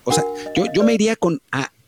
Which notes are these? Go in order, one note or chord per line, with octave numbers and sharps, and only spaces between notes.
D4 F#4 A#4 F#5
D#5
F5
D#5
B4 D5